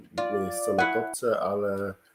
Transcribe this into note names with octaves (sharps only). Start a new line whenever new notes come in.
F4 D5
E4 F#5 G#5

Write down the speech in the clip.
miejsca na topce, ale